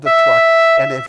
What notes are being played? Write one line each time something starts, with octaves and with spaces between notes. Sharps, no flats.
E5